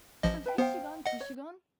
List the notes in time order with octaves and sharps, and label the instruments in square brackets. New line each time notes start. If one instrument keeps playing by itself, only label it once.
[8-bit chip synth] A1 F3 D#5
[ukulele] B4 E5 G5
[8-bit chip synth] B3 [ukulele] C5 F5 G5
[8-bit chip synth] D#5 F#5
[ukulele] C#5